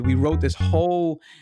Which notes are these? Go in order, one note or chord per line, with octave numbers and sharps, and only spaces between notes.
F#2
E2
F#2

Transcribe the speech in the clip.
We wrote this whole